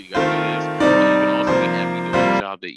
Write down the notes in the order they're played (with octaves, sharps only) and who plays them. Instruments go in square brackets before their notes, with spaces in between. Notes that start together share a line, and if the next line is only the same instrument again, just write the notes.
[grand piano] D#3 A3 C4 F4 C5
C3 G3 C4 D#4 D5
C3 F3 A#3 C5
C3 G3 A#3 F4 C5